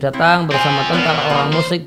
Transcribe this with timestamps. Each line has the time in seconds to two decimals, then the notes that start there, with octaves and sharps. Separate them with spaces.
0.13 C4 E4
0.51 C4 F4 C5 G#5
0.93 B2 B3 A#4 C#5
1.30 F3 A#3 A#4
1.53 C5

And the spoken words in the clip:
datang bersama tentara orang musyrik